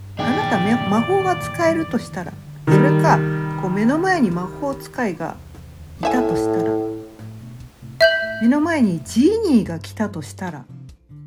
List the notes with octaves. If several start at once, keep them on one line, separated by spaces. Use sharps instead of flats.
E2 A#2 D#3 G3 D4 G#4 D5 G5
D#3 G3
A2 A3 E5 G#5
E5 G6 F#7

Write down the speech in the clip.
あなた魔法が使えるとしたら、それか、こう目の前に魔法使いがいたとしたら、目の前にジーニーが来たとしたら、